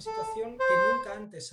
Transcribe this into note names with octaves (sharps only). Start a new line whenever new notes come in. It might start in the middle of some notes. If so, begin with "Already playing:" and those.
A4
C5